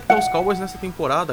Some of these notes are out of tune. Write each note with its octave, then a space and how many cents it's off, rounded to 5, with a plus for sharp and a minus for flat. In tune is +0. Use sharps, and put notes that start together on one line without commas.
F#5 +10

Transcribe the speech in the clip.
que tá os Cowboys nessa temporada,